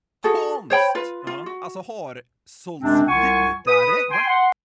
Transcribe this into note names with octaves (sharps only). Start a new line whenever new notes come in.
F#4 G#4 A4
C5 C#5 G5 B5
F4 B4
F4
F#4
F#2 C3 G#3 C4 D4
C2 F4 F#5 G#5 C#6
B4 D#6
G5 G#5 C6
F#5 C6